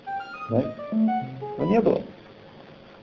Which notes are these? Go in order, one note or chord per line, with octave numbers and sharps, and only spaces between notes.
G5
F6
D#6
A2
D#5
D5
A3
F#5
C3
G#4
B5